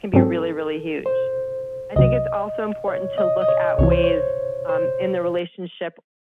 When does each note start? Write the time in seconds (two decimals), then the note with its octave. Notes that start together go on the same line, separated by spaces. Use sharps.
0.14 G#2 F#3 C4 A4
1.06 C5
1.96 C2 C3 F#3 D#5
2.88 C#5
3.18 D#5
3.41 D#5
3.49 C#5
3.78 C2 C3 E3 C#5
3.92 C5
4.04 C#5
4.69 C5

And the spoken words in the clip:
can be really, really huge. I think it's also important to look at ways um, in the relationship